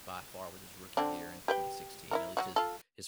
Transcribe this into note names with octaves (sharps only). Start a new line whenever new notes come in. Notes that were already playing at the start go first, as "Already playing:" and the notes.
D3 C4 D4
G4 B4 G5
E4 F#4 A#4
F#3 G3 F#4
F4 A4